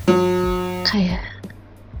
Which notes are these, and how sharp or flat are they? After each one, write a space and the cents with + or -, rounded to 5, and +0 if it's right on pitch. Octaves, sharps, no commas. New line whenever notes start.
F#3 -40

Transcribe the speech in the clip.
Kayak